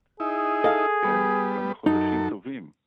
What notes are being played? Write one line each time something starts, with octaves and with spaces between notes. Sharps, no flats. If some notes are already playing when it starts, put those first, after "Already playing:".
D#4 E4 G#4
A4 D#5 F5
G3 B3
F#2 D#4 A4